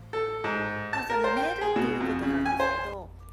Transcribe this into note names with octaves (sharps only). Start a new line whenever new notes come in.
A4
G#2
A5
A#4
C5
G5
G#4
B2
F2
C#3
G#5
C5